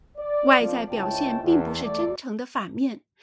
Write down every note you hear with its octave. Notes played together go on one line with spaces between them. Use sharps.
D5
F2 F3
C#2 G#2 E4 C#5 G5 A5
E2
A3 D5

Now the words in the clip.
外在表现并不是真诚的反面，